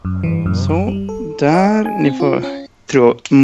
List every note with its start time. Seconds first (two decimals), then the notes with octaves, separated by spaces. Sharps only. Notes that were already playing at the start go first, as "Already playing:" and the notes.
0.05 F#2
0.23 E3
0.46 F#2
0.88 G3
1.09 A4
1.54 D#5
1.86 G#5
2.06 C4
2.20 F4
2.43 C#4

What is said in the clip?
Ja. så där, ni får tror